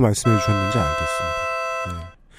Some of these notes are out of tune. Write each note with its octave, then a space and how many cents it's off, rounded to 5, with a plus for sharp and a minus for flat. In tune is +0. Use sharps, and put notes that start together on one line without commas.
C5 -20 E5 +0